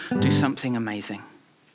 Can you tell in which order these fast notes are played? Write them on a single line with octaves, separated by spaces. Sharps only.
B3 G3 G#2 D3